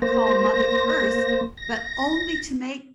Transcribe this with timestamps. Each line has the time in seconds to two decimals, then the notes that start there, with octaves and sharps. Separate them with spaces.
0.02 A#3 C5 A#6
1.57 A#6